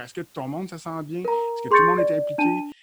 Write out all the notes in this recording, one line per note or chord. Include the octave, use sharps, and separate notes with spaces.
A#4 A#5
G#4 C6 C#6 G6 A6 C#7
D5
D4 A5 D#7